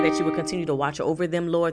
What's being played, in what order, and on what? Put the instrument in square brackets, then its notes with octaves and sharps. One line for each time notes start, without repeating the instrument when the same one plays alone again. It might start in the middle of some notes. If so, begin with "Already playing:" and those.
Already playing: [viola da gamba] D#4 G4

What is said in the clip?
That you would continue to watch over them, Lord.